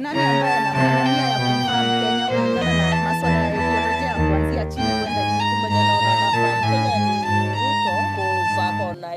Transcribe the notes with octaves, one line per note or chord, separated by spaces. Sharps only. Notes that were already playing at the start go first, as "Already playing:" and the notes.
C#3 C#4 A#5
A5
C3 C4 A5
G5
B2 B3
A#2 A#3 F#5
A#2 A#3 C5
E2 E3 D#5
A5
E2 E3 A5
E2 E3 A5
D#2 D#3
A2 G5
G#2 G#5
A#5
G#2 A#5
A2
A#2 A5
A2 G#5
G#2
G#2 A5
A#5
G2 A5
A5
G#2